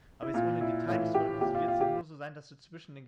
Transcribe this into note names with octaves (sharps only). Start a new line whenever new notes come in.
E4
A#2 F4
E4
A2 E3 F4
G4
A#2 G4
F4
F4
G4